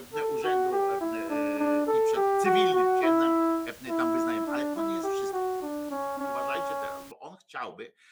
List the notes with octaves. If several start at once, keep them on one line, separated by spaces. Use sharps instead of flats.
A4
F#4
G4
E4
D4
D4
A4
G4
F#4
F#4
E4
E4
D4
E4
G4
F#4
D4
C#4
C#4